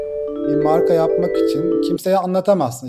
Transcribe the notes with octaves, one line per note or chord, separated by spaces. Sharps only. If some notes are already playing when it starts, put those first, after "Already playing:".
Already playing: A4 D5
D4
E4
G4
A4
G4 B4
D5
B4
E4 A4
D4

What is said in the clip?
bir marka yapmak için kimseye anlatamazsın.